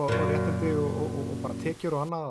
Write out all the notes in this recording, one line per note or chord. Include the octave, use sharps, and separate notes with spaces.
F#2 A#2